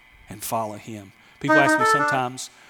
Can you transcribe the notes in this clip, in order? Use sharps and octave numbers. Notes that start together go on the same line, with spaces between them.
D#4
D#4
A4
D4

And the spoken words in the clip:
and follow Him. People ask me sometimes,